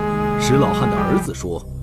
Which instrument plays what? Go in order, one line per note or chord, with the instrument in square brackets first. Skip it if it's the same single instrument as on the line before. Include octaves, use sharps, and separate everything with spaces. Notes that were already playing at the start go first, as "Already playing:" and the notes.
Already playing: [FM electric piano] D#3 A#3 [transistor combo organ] G#3
[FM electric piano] D#3
F#3
[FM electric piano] F3 [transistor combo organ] G3